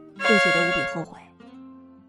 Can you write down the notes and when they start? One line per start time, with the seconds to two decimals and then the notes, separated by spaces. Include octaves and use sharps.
0.20 C#5 F5